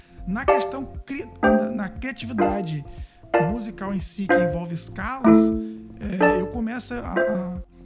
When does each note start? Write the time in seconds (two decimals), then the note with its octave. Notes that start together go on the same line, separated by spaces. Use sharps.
0.48 G4 D5 F5 A5
1.43 A3 D4 G4 C5 G5
2.38 D4 F4 A#4 F5 A5
3.34 F4 A#4 D5 F5 A5
4.29 D4 F4 C5 F5
5.24 A3 E4 A4
6.21 D4 A4 D5 A5
7.16 F4 C5 E5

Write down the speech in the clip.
na questão, cri- na, na criatividade musical em si, que envolve escalas, é, eu começo a,